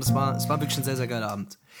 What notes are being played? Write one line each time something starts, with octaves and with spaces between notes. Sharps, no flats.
A#2 F3 A#3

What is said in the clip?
Das war, es war wirklich ein sehr, sehr geiler Abend.